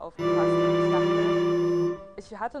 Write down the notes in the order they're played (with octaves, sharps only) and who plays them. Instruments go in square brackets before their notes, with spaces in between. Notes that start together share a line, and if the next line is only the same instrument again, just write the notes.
[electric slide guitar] E3 [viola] G3 D5 [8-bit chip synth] F4